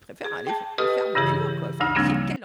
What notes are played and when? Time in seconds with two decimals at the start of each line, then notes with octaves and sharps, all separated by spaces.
0.24 G#4
0.47 G5 A5
0.78 G4 A4 B4 D#5 D#6 F6
1.15 G2 C#3 E3 E4 G#4
1.81 D2 G2 D#4 E6
1.95 C#3 F3 G3 A#3 C4 D4